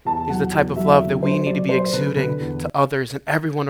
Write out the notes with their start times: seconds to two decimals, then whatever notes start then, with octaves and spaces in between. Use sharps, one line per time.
0.05 E2 A5
0.30 F#3 F#5
0.53 E2
0.76 F#3 E5
1.00 D3
1.23 F#3 C5
1.46 F#3 D5
1.69 F#3 C5
1.93 D3 B4
2.17 D3 B4
2.39 E2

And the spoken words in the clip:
is the type of love that we need to be exuding to others and everyone